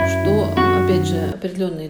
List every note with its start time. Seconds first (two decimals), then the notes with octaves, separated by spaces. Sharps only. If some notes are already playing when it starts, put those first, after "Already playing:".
Already playing: F#2 E4
0.23 D#3 F#3
0.57 F#2 F#4
0.90 D#3 F#3